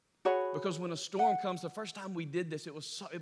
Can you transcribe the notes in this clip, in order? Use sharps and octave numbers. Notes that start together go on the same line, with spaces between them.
F#4 G#4 C#5 B5
F#5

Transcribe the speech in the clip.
Because when a storm comes, the first time we did this, it was, so, it,